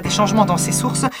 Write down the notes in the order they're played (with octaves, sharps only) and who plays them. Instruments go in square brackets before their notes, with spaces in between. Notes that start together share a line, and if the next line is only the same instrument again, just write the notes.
[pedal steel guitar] D3 F3 G3 B3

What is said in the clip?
des changements dans ces sources